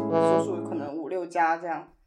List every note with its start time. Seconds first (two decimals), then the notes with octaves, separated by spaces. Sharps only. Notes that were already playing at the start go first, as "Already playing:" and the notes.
Already playing: A2 G#3 C#4 E4 G#4
0.11 E3